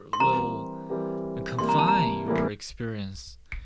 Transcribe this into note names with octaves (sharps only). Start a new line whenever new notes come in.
C6
E3 G3 C4 G4 A#4 A#5
E3 G3 C4 G4 A#4
C3 E3 G3 A#3 C6
A#5
A5
A#5
C3 E3 G3 A#3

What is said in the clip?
will confine your experience